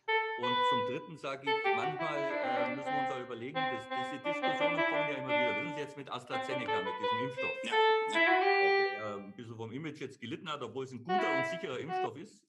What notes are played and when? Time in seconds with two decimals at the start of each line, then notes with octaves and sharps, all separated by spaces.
0.08 A4
0.43 B4
1.47 A4
1.64 G4
1.82 F#4
1.99 E4
2.16 E4
2.30 D4
2.43 C4
2.56 D4
2.86 C4
3.55 C4
3.90 C4
4.25 D4
4.42 C4
4.60 D4
4.77 E4
4.94 D4
5.29 D4
6.33 C4
6.51 D4
6.68 A4
6.86 B4
7.03 B4
7.37 C5
7.72 A4
8.15 E4
8.28 F#4
8.42 G4
11.09 F#4
11.19 E4
11.89 F#4